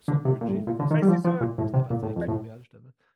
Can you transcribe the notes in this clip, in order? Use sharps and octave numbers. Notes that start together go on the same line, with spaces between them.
D3
C3
A#2
G2
A2
A#2
D3
D#3
G3
F3
F3
A#2
A2
C3
A#2
A2
F2
A2